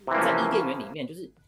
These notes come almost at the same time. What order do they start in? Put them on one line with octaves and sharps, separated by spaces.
C3 E3 A#3 F3 C#4